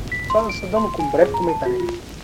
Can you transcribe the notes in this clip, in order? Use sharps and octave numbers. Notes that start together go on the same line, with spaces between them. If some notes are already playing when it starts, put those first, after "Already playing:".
B6
C6
D7
C6
G#5
G#4
A#5
A5
F#4
F4